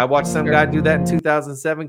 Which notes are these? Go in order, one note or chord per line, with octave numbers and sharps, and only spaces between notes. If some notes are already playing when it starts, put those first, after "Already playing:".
F1 F2 C#3 F3 A#3
F3 A#3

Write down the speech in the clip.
I watched some Fair. guy do that in 2007.